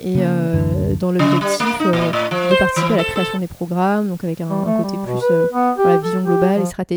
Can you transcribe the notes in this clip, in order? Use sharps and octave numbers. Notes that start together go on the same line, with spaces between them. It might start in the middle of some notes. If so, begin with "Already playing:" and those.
C#3 A#3
D1 F#2 D3
C#3
G3
A#3
D#4
A#2
A2
F3
C5
E3
A4
A4
G3
A3
G3
B2
B4
B3
G4
A4
G4
F3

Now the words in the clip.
Et dans l'objectif de participer à la création des programmes, donc avec un, un côté plus voilà, vision globale et